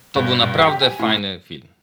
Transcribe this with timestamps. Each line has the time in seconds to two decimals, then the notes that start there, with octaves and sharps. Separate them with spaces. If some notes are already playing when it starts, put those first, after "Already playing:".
0.16 G2
0.42 G2
0.59 G4
0.82 G#5
0.99 A2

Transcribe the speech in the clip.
To był naprawdę fajny film.